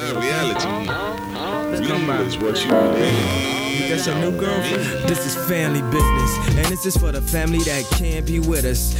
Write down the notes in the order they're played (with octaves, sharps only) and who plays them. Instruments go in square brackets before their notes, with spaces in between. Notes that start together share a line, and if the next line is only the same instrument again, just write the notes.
[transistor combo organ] F4
[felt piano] F6
G#3 A#3 C#4 E4 C#5 E5
[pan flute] C5
[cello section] G#2 A#4 [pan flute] C6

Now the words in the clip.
okay? reality. Uh-huh, uh-huh. Let's come by. what you You got your new girlfriend? This is family business, and this is for the family that can't be with us.